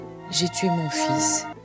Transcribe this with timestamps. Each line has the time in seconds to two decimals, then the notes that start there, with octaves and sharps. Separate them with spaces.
0.14 F5 A#5
0.92 D#4